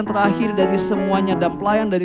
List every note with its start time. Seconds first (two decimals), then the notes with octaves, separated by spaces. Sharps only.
0.06 A2
0.24 E3 B3
0.42 G#3
0.59 C#4 F#4 A4 D5
0.77 F#3
0.95 C#4 G#4 D5
1.13 F#2
1.31 C#3 E3
1.48 D3
1.66 G#3 D4